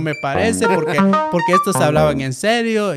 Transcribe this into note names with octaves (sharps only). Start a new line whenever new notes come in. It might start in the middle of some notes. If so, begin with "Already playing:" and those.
D7
F#2
A#4
G3
D#4
A#5
D6
C3
D#2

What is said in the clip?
me parece porque, porque estos hablaban en serio.